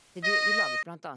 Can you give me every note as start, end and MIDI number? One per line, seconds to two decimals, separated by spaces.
0.23 0.79 75